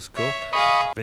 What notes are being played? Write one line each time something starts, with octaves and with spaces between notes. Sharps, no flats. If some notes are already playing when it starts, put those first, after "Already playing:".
C#5 E5
G#4 D#5 F5 B5 C#6